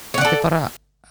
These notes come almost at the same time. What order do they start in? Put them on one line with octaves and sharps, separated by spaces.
C#5 F#5 D5 A4